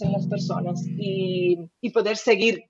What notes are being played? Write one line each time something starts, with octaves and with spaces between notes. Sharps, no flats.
C#3 E3 F#3 A#3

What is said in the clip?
en las personas y, y, poder seguir